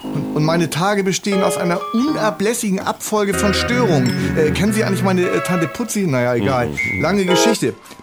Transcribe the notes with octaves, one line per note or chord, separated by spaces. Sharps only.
G#1
G#4 D5
D6
D#3
E2 C4 F#4 D#5 F6
C#3 F#3
B2 A3
C#5 E5
C7 C#7
E4 G#4 A#4 C5 F#7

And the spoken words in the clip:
Und, und meine Tage bestehen aus einer unablässigen Abfolge von Störungen. Äh, kennen Sie eigentlich meine äh, Tante Putzi? Naja, egal. Lange Geschichte.